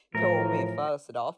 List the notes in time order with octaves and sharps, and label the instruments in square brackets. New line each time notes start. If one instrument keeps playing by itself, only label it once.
[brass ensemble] A2 E3 F3 [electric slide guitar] A#4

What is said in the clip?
på min födelsedag.